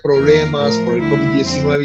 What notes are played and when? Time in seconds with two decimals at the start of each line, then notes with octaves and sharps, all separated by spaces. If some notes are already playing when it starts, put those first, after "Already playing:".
0.14 E2 E3 A#3 A#4
0.57 A2 F3 A3 A#4
1.00 D2 D3 G3 E4
1.43 F2 D3 C4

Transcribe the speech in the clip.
problemas por el COVID-19